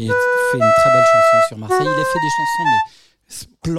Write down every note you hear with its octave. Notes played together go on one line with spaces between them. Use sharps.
B4
E5
F#4
C5
A#5
A5